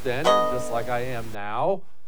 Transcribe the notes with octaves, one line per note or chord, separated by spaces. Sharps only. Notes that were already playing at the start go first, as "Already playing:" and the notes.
D3 B3 C#5 D#5